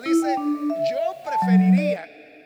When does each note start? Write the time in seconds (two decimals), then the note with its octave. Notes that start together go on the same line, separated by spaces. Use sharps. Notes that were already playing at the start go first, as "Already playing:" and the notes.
0.06 E4
0.22 G5
0.37 D4
0.70 E5
1.26 A5
1.42 F#3
1.78 D5